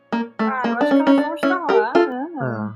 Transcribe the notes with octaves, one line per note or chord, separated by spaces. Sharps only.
A#3
A3
A#3
D4
C#4
C#4
D4
C#4 E4
G4 A#4
F4 A4